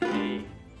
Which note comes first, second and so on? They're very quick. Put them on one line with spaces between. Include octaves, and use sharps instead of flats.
F4 B4 G4 G#3 D4